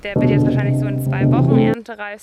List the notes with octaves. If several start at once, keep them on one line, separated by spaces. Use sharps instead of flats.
B2 D3
B2 D3
C3
C3
B2 D3
C3 E3
A3 C4